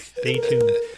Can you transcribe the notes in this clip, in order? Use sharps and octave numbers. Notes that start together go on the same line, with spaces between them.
B4
A4
A#4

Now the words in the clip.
stay tuned.